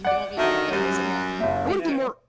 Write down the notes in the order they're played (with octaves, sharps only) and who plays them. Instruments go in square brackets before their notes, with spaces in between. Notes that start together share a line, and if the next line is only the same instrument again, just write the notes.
[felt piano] D5 F#5
[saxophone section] D3 D#3 [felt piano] F#4 E5
[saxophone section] F#2 [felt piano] G3
[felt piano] F#1 E5